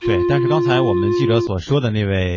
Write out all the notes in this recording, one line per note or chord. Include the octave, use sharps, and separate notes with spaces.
F4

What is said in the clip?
对，但是刚才我们记者所说的那位